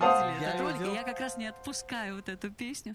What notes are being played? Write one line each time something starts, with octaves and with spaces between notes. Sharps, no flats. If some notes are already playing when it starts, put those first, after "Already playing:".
C5 F5 F#5 A5 D#6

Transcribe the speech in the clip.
видели я этот ролик, я как раз не отпускаю вот эту песню,